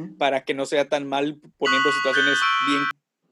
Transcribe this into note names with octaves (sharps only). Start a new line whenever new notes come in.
C#6 D#6 F#6 B6 F7 F#7
F#6 G6 A6 G7
C#6 E6 D7